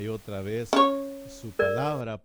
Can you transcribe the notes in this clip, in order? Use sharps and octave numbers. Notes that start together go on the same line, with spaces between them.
C#4 C#5
A#4 D5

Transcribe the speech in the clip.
y otra vez su palabra